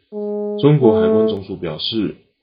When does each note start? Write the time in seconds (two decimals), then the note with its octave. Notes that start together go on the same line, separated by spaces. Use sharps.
0.13 G#3
0.82 A3